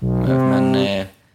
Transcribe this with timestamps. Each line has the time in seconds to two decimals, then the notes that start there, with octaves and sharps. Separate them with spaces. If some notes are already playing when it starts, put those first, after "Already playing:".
0.01 B1
0.26 C3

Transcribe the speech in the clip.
Men, men eh,